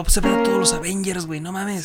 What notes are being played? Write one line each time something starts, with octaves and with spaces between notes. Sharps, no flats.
A#3 C#4 A#4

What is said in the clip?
observar a todos los Avengers, güey, no mames.